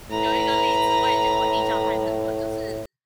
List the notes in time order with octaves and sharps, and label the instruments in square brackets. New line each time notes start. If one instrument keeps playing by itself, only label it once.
[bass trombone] A2 [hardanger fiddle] B4 A#5